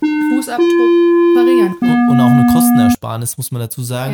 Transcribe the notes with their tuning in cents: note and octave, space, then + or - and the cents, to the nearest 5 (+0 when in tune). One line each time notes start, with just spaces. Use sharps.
D#4 -45
F4 -30
B3 -40